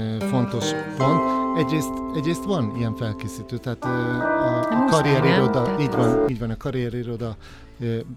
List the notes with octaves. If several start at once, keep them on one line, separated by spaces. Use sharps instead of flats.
G3
D#3
C4 G4 A4 E5 C6
D4 E4 G4 B4
D#4 E4 B4 D5
C5 G5 A5
C4
A#4 F#5 B5 D6
A2 D3 F#3 F5